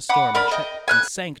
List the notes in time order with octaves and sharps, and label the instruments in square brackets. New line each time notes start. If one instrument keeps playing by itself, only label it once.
[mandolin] F#5 B5 D6
A#4 D5 B5
D#5 G5
G#5 F6 F#6